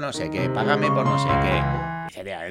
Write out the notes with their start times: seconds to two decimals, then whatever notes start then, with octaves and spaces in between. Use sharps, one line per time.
0.14 D#3
0.38 C3
0.60 G#3
0.83 C#3 C#6
1.05 C#3 C6
1.28 C#2 C6
1.51 E3 C6
1.74 E3